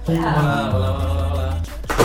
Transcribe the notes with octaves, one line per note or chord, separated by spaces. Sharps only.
E3
D3
A2
F#2
E2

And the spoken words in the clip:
Hola, hola, hola, hola, hola.